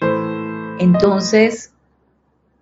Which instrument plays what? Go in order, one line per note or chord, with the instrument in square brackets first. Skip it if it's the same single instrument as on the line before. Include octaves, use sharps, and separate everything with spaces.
[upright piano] A2 E3 A3 C5
D#5